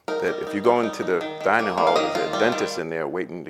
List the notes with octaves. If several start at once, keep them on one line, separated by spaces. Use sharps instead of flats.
D#4 A#4
G3
D#4
G3
D#4
D#4
D#3
D#3
A#3
A#3
F5
D#3 D#5
F4
G3
D#3